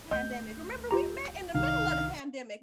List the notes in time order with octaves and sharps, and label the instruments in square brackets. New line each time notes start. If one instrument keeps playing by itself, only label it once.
[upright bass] D2 [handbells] D#5 [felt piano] G6
[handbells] F4 G4 A#5
[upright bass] C2 [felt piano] D#3 [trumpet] F5